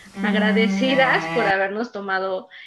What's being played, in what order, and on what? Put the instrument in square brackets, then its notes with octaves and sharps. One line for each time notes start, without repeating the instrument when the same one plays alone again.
[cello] G3
E3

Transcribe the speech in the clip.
agradecidas por habernos tomado